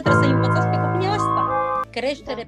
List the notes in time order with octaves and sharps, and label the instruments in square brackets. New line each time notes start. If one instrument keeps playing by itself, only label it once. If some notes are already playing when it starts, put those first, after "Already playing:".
[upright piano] A1 [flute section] B4 C6 F6
[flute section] F#5
C6 C#6 D#6
C5 G#5 D6